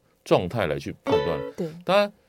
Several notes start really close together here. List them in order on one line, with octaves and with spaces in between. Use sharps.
C#4 B4 A4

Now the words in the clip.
状态来去判断，对。当然，